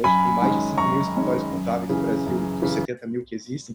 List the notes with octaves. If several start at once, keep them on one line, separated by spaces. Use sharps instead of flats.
F#2 G#5 B5
D#3 G#3 C#4
F#2 A#5 C#6
D#3 G#3 C#4
F#2
C#3 E3
F#2
C#3 E3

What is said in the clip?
Hoje tem mais de 5 mil escritórios contábeis no Brasil, dos 70 mil que existem,